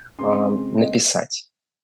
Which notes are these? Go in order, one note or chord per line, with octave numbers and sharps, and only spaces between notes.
C#3 G#3 C4 C6
D#5